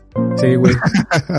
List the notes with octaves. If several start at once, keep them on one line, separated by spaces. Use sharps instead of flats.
A#2 F3 A#3 C#4 C5
C5
D5
C#5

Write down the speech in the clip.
Sí, güey.